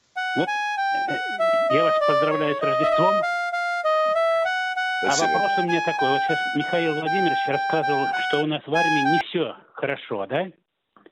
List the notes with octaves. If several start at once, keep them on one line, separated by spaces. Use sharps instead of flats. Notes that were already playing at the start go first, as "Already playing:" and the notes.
F#5
G#5
G5
F#5
E5
D#5
D5
C#5
D#5
E5
D#5
F5
F5
D#5
E5
F#5
F#5
G5
G#5
G5
F#5
F#5
G5
G5
G5
F#5
G#5
G5